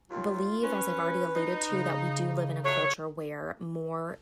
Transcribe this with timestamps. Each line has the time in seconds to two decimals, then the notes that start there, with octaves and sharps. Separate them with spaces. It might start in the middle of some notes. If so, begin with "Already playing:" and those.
0.10 D#2 F#3 F4
0.63 C#4 B4
1.36 D#4
1.72 C#3
2.64 A#2 F#3 A3 C#5